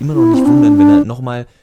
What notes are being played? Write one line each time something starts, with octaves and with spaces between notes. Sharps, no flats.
E4
C4
D4
D4